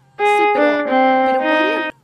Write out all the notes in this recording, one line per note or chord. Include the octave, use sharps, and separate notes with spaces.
G#4
D4
C4
D#4